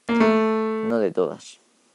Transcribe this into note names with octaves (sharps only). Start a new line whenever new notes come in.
A#3
A3